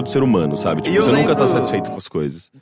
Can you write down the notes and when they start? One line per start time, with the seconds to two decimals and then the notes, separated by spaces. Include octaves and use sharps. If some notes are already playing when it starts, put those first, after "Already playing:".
Already playing: G#2 F3 G#4
0.08 G#3
0.25 G#2 D#4
0.41 G#2
0.58 F3
0.74 G#3
0.86 C4
0.90 G#2 C#4
1.05 G#2 D#4
1.14 F4
1.24 F3 F#4
1.40 G#3
1.56 G#2
1.72 A#2